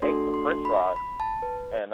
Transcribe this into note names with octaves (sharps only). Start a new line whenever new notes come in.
A3 D4 F#4 A4 C6
C6
B5
B5
A5
B4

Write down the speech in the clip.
ate some French fries, and